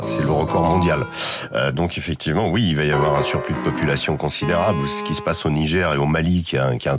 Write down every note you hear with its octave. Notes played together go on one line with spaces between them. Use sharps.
A1
E3
A#4
F#4 G4 E5 F#5 B5 F6
F#4 G#4 C5 D5 D#5
B1 D#4
E2 C3
G#3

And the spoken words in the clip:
C'est le record mondial. donc effectivement, oui, il va y avoir un surplus de population considérable. Ce qui se passe au Niger et au Mali, qui a, un, qui a un